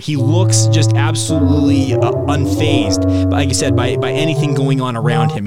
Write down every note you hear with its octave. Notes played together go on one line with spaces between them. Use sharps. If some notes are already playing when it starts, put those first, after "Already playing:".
A2
F#2
F2
F#2
G#2
A#2
B2
C3
F#2
F#2
G2
A2
G2
F#2
F#2
A#2
C3
D3
D3
D#3